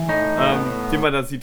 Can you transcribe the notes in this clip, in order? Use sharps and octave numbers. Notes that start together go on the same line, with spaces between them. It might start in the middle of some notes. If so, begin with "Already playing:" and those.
Already playing: E3
A2 D#4
A2
B3
A2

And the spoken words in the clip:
ähm, den man da sieht.